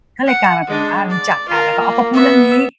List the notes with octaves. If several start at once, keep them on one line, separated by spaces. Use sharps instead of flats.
F#5
G#3 D4
D5
F4 A#4
A#3
B3 E5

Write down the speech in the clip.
ก็เลยกลายมาเป็นว่ารู้จักกันแล้วก็เอาเขาพูดเรื่องนี้